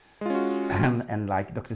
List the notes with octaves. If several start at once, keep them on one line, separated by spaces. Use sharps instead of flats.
G#3 C#4 F4 F#4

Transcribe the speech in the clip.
And, and like Dr.